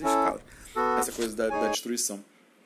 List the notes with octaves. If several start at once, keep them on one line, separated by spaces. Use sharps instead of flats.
C#4 E4 A4
B3 F#4 A4
D#4 G#4 C#5 G#5